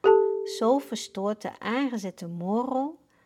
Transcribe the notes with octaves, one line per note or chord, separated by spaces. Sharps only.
G4 A4 A5